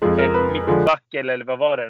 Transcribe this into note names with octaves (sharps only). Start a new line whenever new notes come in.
F2 F3 G#3 G#4
A#4
B4
D3 F3 G#3